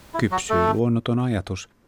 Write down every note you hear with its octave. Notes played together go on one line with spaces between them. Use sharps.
E4
F#3 F#4
A3 A4